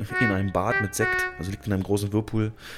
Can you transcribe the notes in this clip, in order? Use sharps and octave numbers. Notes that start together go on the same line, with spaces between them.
F#4
G4
F#4